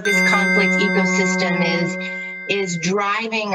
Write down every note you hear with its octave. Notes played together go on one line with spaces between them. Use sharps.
F#3 G6 C7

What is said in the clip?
this conflict ecosystem is is driving